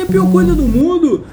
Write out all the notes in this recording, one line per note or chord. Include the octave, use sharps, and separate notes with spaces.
F#3
G1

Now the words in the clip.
é a pior coisa do mundo.